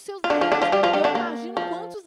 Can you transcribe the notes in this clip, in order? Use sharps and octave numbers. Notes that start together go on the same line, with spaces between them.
F4
D3 D4
F3 F4
D3 D4
F3 F4
G3 G4
F3 F4
G3 G4
D3 D4
A#3
F3